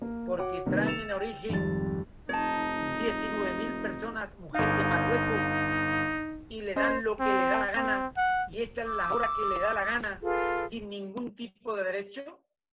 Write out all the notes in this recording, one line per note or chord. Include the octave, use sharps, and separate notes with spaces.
A#3
F#4 C#5 F#5 D6
C3 D#3 G3 A#3 B3
E6 A6 C#7 E7 F7
G5
G#1 F2 G3 A6
F1 D#4 C#5 A5
G1 D#4 F5
C#4 C5 D#5
C4
C4
F#5
D6 E6
F4 G#4 A4 B4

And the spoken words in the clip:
porque traen en origen 19.000 personas, mujeres de Marruecos, y le dan lo que le da la gana y echan las horas que le da la gana sin ningún tipo de derecho,